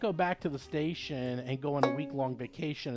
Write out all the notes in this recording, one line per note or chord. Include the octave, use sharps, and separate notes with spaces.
C#4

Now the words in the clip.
go back to the station and go on a week long vacation